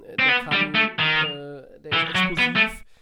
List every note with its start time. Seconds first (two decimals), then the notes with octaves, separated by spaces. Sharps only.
0.19 C4
0.29 B3
0.52 G3
0.75 A3
0.99 D#3
1.93 E3
2.15 F#3
2.39 B3
2.56 A3